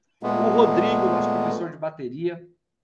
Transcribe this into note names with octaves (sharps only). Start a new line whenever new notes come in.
A#2 G#3 A3 B3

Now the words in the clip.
o Rodrigo, nosso professor de bateria,